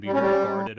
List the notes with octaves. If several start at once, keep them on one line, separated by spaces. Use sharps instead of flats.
G3
C#4
G3